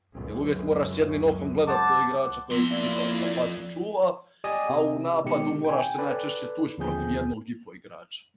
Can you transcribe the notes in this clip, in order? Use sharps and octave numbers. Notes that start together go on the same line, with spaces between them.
C#2 F#2
C5 F#5 A5 D6
F2 B3 A#5 C6 E6
A#3 E4 D5
G4 D5 D#5 G#5 D#6
C3
B2 D#3 G#3 C4 G4 C#7
G5 G#5
A4 B4 D5
D#2 D3 F3 C4 G#4 G6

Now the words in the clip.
Jer uvijek moraš s jednim okom gledat igrača koji tipa kampacu čuva, a u napadu moraš se najčešće tući protiv jednog i po igrača.